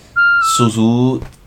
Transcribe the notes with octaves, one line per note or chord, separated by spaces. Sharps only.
F6
E6